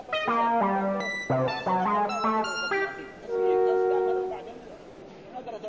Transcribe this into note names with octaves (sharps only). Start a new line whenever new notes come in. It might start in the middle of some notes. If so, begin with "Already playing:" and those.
D#5
A#3
G3
B6
C3
A5
F#3
G#3
E6
A3
F6
G4
F#4 A#4